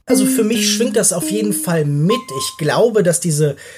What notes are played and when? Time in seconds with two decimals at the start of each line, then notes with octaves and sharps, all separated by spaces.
0.10 C4
0.55 G#3
1.22 D#4
2.10 C6